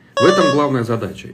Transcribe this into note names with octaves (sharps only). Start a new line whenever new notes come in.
C#5
D5
C#5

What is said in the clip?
В этом главная задача.